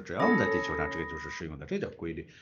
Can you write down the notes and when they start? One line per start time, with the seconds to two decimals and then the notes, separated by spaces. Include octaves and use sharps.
0.20 C#4 A4 B5 D#6 A#6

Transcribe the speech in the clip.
只要我们在地球上，这个就是适用的，这叫规律。